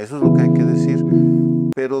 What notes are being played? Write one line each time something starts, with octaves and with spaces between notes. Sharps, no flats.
C#3 E3 B3 E4
C#3 E3 B3 E4